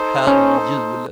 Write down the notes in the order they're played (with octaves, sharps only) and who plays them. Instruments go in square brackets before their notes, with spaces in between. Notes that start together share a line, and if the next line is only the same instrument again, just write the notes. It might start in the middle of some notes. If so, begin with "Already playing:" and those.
Already playing: [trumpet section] D#4 A4 C5
[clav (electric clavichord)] C#4